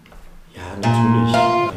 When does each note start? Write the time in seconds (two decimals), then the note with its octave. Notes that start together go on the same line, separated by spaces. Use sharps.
0.83 A#2
1.34 F4